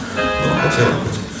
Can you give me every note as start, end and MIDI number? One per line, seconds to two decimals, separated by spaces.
0.17 0.54 68
0.17 0.54 72
0.17 0.54 75
0.57 0.90 56
0.57 0.90 61
0.57 0.90 65
0.57 0.90 71
0.57 0.90 73
0.57 0.90 76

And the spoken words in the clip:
но хотел быть.